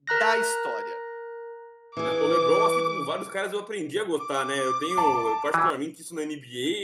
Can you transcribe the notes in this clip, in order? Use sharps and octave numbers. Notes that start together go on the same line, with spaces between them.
A#4 A#5 F#6 A#6
E3 G#4 D6
D6
A5
E3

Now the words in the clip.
da história? É, o LeBron, assim como vários caras, eu aprendi a gostar, né? Eu tenho, particularmente, isso na NBA.